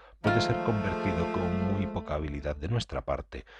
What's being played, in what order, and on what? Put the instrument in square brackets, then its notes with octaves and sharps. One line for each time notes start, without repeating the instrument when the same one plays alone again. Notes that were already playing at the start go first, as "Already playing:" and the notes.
[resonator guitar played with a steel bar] D#3 F4 [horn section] F3 [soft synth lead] G#3 [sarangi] A3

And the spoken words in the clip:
puede ser convertido con muy poca habilidad de nuestra parte